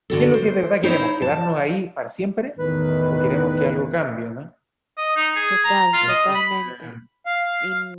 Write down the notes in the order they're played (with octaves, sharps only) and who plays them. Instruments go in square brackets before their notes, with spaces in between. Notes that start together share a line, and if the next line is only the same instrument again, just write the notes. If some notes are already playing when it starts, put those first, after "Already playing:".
[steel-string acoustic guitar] D3 F#4 A4
C5
D#4 E4 C5 C#5
A5
[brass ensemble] E2 A2 D#3 [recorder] B4
[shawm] D#5
D#4
G#4
A#5
F4
D#5
B5
[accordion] F5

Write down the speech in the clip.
es lo que de verdad queremos? ¿Quedarnos ahí para siempre? ¿O queremos que algo cambie? ¿no? Total, totalmente. Y